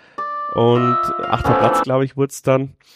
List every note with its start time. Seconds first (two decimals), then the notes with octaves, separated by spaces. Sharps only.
0.18 D5
0.75 F4 D#5 E5
1.23 F5
1.44 F3 A3 B3 C#4
1.59 E3 D4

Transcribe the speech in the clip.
und achter Platz, glaube ich, wurde es dann.